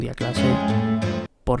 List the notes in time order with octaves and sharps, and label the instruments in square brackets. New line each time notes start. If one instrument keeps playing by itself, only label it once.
[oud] E4
F2 G#3 C#4
A2 A3
E2 G2 F3